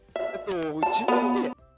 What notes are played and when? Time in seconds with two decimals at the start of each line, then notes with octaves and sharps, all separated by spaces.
0.16 E5
0.82 A5
1.08 B3